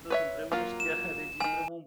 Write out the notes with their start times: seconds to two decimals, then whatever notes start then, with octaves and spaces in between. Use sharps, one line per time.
0.10 B4 C#5 E5
0.52 F#3 A#3 F4
0.80 E7
1.40 D#3 F3 G#5